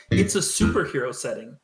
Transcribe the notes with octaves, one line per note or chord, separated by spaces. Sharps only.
F#2 A2
E2